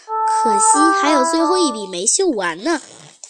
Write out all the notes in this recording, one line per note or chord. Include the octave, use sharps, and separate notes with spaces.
A4
G4
E4
D4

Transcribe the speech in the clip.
可惜还有最后一笔没绣完呢。